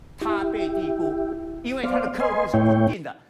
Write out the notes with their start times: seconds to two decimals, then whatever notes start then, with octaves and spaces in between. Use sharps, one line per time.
0.21 E4 G4
1.83 B3 C5 D5 F5
2.20 B4 D#5 G#5 C6
2.54 A2 A3 E4 C#5 G5